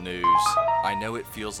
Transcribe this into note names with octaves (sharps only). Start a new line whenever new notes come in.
C6
G#5
D#6
E5
A#5